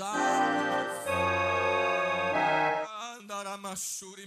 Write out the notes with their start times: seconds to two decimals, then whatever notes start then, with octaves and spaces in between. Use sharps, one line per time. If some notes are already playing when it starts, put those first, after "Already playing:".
0.13 A#2 F3 C4 D4 G4 G6
1.06 F#2 F3 C#5 D#6
2.32 D#3 D#4 E5 G#5